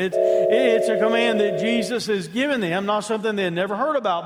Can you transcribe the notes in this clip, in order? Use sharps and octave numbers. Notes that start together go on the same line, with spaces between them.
F#4 A4 C#5 D#5 E5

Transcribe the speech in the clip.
It's, it's a command that Jesus has given them, not something they had never heard about